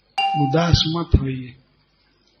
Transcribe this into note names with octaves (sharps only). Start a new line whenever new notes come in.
G5 F7